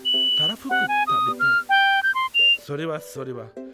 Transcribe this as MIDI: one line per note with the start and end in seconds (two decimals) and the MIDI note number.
0.05 0.50 102
0.70 0.86 78
0.88 1.03 80
1.07 1.32 87
1.40 1.58 89
1.69 2.03 79
2.03 2.14 91
2.15 2.27 84
2.34 2.53 101